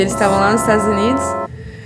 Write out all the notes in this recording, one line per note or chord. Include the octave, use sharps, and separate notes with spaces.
G#2 F#3 C#4 F4 E5